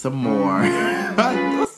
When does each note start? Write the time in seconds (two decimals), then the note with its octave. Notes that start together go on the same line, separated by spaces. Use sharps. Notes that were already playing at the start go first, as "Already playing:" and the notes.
0.22 C#3
0.54 G#3 A3 F4
0.91 F#3 G3
1.28 C#4 F4 G#4 B4